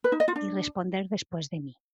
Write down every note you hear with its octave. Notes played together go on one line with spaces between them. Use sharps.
B4
D#4
D#5
F4
D4